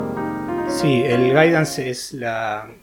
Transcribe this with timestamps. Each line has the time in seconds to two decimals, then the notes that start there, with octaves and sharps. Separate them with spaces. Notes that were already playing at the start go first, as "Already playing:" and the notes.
Already playing: F2 C3 D#3 G3 G#3 A#3
0.17 D#4 G4
0.48 F4
0.58 D#4
0.67 C#4 F4
0.80 C#4 F4
1.12 C#4 F4